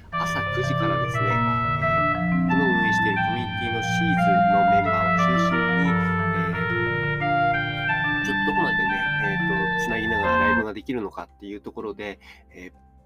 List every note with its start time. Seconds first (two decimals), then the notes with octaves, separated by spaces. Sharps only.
0.12 E3 D5
0.29 G2
0.46 C3
0.63 E3
0.80 E4
0.97 A#2
1.14 A#2 E5
1.31 A#3
1.48 F2
1.64 D3
1.81 E3 E5
1.98 D4
2.15 F3
2.32 C4
2.48 G3 A5
2.66 G3
2.82 A2
2.99 E4
3.16 E3 G5
3.33 G2
3.49 A3
3.67 A#2
3.83 F3
4.01 F3
4.17 G3 F5
4.34 G3
4.51 A3
4.68 G2
4.84 A4 E5
5.01 F3
5.18 F3 D5
5.35 E4
5.51 E4 A#4
5.68 F3
5.86 G2 A4
6.02 G2
6.19 E3
6.36 E3
6.53 A#2 A#4
6.70 F4
6.86 D3
7.04 D3
7.20 D4 F5
7.37 A#2
7.53 D3 G5
7.71 D3
7.88 E3 A5
8.04 D4
8.22 G3
8.39 G3
8.55 E3 A5
8.72 A3
8.89 A3 G5
9.06 D3
9.23 F3 A5
9.40 E4
9.57 A#4
9.73 A#4
9.90 F2 A5
10.07 F2
10.23 A#3 C5
10.41 A#3